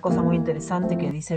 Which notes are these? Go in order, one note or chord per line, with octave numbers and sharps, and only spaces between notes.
E2 E3 G3 A#3
F3 A3 C4 E4